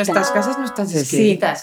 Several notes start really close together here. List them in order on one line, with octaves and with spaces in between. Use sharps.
E5 C#4 C#5 B3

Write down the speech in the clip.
nuestras casas nuestras Sí, sí, esquinitas.